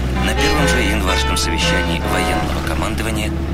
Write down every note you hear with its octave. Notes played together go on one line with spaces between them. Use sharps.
F#3
C4 C#4 G#4
C#3 E3
A4 B4
E3
G#2 C#3